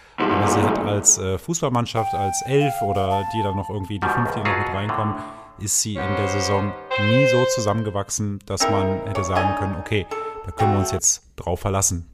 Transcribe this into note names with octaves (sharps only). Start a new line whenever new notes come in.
C2 G#2
G5
F5
F5
A5
G#2 B2 D#3 F3 G3
C#2
B2 F#3 F4 F#4 G#4 B4
A2 D3
D#3 B3 C#4 G4 C5
C5
C4 D#4 E4 A#4
C#5
D4 D#4 G#5
A4
A3 C4 F#4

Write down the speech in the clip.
Aber sie hat als äh, Fußballmannschaft, als Elf oder die dann noch irgendwie die fünf, die noch mit reinkommen, ist sie in der Saison nie so zusammengewachsen, dass man hätte sagen können, okay, da können wir uns jetzt drauf verlassen.